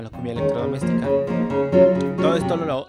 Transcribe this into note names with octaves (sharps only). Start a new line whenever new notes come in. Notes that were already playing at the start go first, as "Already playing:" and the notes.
F2
D#3 G#3 C#4
C#3
F3 A#3 D#4
C#3
F3 A#3 D#4
C#3
F#3 C#4 F4
C#3
F#3 C#4 F4
C3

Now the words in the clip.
La comida electrodoméstica. Todo esto lo,